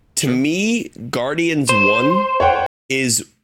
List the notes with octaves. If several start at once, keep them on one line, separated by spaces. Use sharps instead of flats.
C5
C#5 F#5 G5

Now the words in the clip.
To me, Guardians 1 is